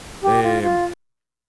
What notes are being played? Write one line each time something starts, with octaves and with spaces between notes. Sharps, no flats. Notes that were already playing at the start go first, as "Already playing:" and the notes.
G4
F4
F4